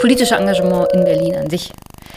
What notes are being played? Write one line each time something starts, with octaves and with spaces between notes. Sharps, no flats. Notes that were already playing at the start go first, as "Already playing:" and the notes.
Already playing: B4
F5
D5
C#5
B4
C#5
C#5
D5
C#5